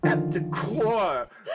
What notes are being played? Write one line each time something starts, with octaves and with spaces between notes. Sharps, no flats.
D3 D#3 F3 F4